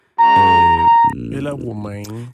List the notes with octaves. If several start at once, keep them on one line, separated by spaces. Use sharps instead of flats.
G#3 C#4 F#4 A#5
A#5